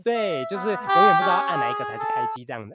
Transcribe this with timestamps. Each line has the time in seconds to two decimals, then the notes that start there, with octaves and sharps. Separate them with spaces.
0.15 E5
0.54 B3
0.88 G4
1.22 C#4
1.53 G#4
2.00 A4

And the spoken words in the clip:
对，就是永远不知道按哪一个才是开机这样子。